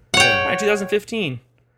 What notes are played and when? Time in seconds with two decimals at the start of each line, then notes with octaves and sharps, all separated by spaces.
0.14 F#5
0.17 C#5
0.20 G5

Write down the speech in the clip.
yeah, Right, 2015.